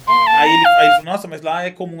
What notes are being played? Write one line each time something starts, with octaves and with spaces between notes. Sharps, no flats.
C6
A5
A#5
F5